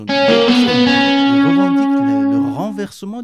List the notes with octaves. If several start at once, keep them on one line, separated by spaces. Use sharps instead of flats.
C#4
A#3
B3
B3
C#4